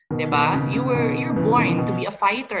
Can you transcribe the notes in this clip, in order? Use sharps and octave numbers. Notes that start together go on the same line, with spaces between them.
B2 D#3
B2 D#3
C#3
C#3
B2 D#3
C#3 E3
B2 D#3
B2